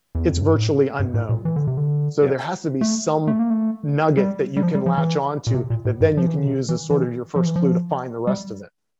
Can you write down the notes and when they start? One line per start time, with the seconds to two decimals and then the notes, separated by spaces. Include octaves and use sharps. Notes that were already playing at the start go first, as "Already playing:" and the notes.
0.15 E2
0.28 F2
0.41 G2
0.54 A2
0.99 G2
1.14 A2
1.29 A#2
1.45 E3
1.56 D3
1.67 C3
1.77 D3
2.81 A3
3.27 A3
3.39 A#3
3.50 A3
4.17 G3
4.57 G3
4.63 F3
4.75 G3
4.86 F3
4.98 E3
5.47 A#2
5.54 C3
5.70 A#2
5.85 A2
6.01 G2
6.17 F3
6.26 E3
6.37 D3
6.46 C3
6.69 E3
6.90 E3
7.36 F3
7.45 E3
7.56 F3
8.27 G3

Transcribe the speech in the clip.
it's virtually unknown. So there has to be some nugget that you can latch onto that then you can use as sort of your first clue to find the rest of it.